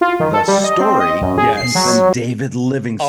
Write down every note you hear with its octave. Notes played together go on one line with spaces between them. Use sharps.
F4
D#3
A4
G3
D#5
C4
D#5
F#2
G#4
C7
F#3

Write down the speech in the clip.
the story yes. from David Livingston.